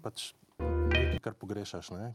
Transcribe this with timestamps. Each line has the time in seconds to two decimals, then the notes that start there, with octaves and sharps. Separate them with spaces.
0.60 D#2 B3 F4
0.91 G4 D#5